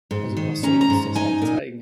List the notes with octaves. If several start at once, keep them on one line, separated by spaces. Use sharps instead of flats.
G#2
D#3
C#4 A#5
A#5
G#2
D#4 G#5
A#2